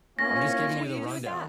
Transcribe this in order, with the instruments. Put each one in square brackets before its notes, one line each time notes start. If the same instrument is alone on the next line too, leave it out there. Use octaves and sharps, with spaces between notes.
[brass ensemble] A#3 E4 F4 [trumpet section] C#4 [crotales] A#6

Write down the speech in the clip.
I'm just what did giving you the rundown.